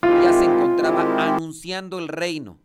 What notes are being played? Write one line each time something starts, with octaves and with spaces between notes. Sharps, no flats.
D#3 G#3 C4 E4 F4 G4
D#3 G#3 C4 E4 G4